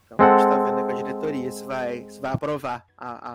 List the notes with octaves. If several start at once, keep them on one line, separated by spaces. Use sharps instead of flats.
G#3 C4 A4 F#5